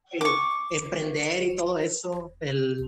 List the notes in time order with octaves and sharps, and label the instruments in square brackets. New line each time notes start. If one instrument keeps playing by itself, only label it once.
[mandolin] C#6 D6